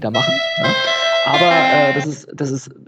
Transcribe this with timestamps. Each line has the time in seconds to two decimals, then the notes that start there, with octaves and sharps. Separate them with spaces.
0.14 E5
0.64 C5
0.87 E5
1.34 F4
1.50 C4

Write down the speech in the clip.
da machen. Ne? Aber äh, das ist das ist